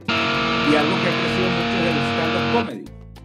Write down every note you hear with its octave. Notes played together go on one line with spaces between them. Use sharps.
A#3 E4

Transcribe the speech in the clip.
y algo que ha crecido mucho es el stand-up comedy.